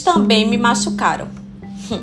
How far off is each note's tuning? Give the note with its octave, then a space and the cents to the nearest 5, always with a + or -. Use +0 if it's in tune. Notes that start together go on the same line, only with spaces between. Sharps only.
G#3 -25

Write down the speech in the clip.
também me machucaram.